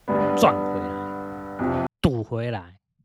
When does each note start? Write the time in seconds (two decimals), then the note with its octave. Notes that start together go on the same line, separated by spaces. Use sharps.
0.08 G2 D3 G3 B3
1.59 F2 C3 F3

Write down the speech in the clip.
赚回来，赌回来